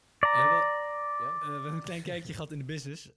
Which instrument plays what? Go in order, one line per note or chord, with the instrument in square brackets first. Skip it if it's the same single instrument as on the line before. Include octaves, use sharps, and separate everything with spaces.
[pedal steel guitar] D5 A#5